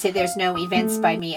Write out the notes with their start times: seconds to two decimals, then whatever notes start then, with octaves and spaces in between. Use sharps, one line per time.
0.17 F5
0.55 D#6
0.75 A3